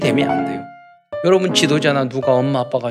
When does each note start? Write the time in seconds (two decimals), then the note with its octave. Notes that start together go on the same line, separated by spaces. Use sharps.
0.01 C#3 F3 A3 C#4 D5
0.20 F5
0.29 F#5
0.38 F5
1.12 D5
1.31 D5
1.49 B2 G#3 C#4
2.23 D5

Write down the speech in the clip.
되면 안 돼요. 여러분 지도자나 누가 엄마 아빠가